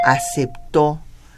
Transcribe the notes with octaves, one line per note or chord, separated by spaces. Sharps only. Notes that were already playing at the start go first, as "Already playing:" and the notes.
Already playing: F5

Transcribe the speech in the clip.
aceptó